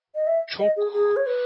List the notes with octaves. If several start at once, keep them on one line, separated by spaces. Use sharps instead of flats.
D#5
E5
D#5
G#4
G#4
C#5
B4